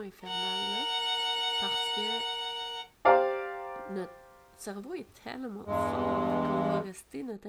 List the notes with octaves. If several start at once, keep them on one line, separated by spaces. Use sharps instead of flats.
A#4 F#5
G4 C5 D5 F5 G5 A#5
E2 G2 G#3